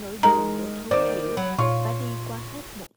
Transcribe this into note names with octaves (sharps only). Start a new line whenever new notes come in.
G#3 D#4 A#4 D#5 A#5
D#3 A#3 C5 D5 D6
F#3 B5
A#2 F4 C#5 C6 C#6